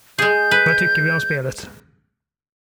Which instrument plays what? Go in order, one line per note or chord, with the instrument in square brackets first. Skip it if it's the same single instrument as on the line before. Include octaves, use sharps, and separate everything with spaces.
[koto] G#3 G#4 [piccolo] G6
[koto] B4